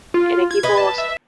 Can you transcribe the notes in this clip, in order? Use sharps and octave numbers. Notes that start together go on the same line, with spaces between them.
F4
G#6
B4 D#5
A5
E5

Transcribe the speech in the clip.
en equipos